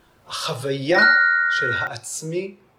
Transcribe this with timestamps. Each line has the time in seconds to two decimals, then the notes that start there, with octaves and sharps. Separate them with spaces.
0.95 A#6
0.98 F#6
1.02 F6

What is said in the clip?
החוויה של העצמי